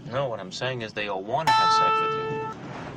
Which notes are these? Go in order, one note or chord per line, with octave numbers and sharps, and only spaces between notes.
A4